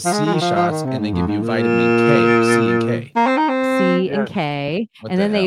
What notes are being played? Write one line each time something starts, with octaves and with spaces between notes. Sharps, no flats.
F3
G#3
G#3
D#3
F3
F3
D#3
C3
G#2
F2
G#2
A#2
A#3
C4
D#4
C4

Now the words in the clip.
C shots, and they give you vitamin K, C and K. C and K, What and the then they